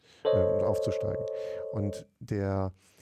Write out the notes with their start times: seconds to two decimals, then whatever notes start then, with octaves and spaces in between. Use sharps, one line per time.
0.25 A4 C5 C#5 D#5